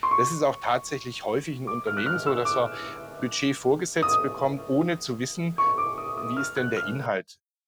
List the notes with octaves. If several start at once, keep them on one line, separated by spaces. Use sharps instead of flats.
C6
C#6
D6
F6
F#6
F6
E6
D6
D#6
C#6
D6
D#6
D#6
F6
F#6
F6